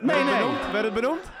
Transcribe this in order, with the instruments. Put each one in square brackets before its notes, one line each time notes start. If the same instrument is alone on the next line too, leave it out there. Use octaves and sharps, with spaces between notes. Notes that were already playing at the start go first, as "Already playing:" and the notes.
[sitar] F#3 [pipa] B3 [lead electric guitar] C4 [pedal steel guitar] C#6 D6 G6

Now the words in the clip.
Nee, Werd het nee. Benoemd? Werd het benoemd?